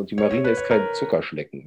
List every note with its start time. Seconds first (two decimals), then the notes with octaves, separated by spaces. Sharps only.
0.18 C#5
0.31 C#5
0.44 B4
0.57 C#5
0.71 A#4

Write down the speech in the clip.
Und die Marine ist kein Zuckerschlecken.